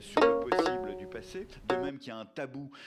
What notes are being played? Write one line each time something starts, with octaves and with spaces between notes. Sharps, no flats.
D#4
A#3 C#4
F#3
E3
F#3
F#3